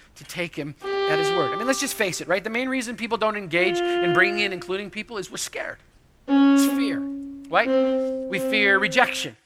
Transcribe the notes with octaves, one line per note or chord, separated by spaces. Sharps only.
G4
F4
C#4
C4
C4